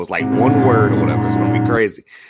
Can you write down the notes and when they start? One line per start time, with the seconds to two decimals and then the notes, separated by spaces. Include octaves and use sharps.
0.19 G#2 C3
0.32 A#2 C#3
0.45 G#2 C3
0.58 F#2 A#2
0.71 G#2
0.84 G#2
0.96 F#2 A#2
1.09 G#2
1.22 G#2
1.36 F#2 A#2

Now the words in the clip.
It's like one word or whatever. It's gonna be crazy.